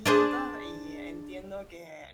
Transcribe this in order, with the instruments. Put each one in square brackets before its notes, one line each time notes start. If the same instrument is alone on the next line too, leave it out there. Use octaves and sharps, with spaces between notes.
[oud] D4 G#4 C5